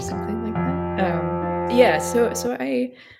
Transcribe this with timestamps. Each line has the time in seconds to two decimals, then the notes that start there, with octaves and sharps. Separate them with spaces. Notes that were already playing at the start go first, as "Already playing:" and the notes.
Already playing: F2 G4
0.12 F2
0.55 F2
0.98 F3
1.42 F3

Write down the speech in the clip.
something like that. Um, yeah, so so I,